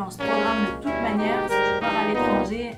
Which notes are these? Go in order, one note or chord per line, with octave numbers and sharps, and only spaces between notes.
G#2 G3 A#3 C#4
A#2 G#3
B2 G3 C#4 E4
B2 G#3 D#4 G4
G#2 G3 G4 A#4
G2 E3 G3 D#4 G4
A#2 G3 B3 D#4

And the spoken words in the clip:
dans ce programme de toute manière. Si tu pars à l'étranger,